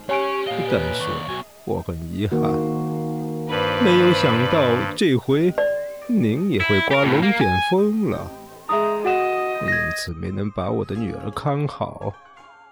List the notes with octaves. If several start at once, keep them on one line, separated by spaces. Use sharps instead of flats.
C#4 G4 C#5 G#5 C#6 D7
A#2 D#5 F5
B4
D#2 D5 C#6
B1 F#4 G#5
D#3 A#3 F#4
G2 B4 C5 D5
D5
E4
G4 A#4
F2 A2
A#3
G#5
G#3 E5 A#5 D#6
F#4 D#5 F#5 E7
G#6 A#6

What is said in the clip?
但是我很遗憾，没有想到这回您也会刮龙卷风了，因此没能把我的女儿看好。